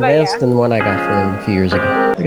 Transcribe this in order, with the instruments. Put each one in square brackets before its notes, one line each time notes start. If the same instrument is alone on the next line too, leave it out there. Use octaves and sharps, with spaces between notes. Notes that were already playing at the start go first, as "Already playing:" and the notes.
Already playing: [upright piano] A#4
[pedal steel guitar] F3 G#3 C#4 G#4
[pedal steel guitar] G#3 C4 G4 [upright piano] C5
[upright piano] A#4